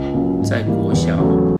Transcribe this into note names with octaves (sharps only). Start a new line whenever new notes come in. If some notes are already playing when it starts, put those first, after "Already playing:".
Already playing: C#2
C#3 F#3 A#3
G#2
E3 G3 A#3
E2
C#3 F#3 A3